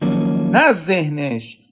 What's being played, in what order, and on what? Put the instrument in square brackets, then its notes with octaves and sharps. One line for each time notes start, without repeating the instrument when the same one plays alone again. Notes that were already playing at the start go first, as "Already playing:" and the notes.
[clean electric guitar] D#3 F3 F#3 A#3 C#4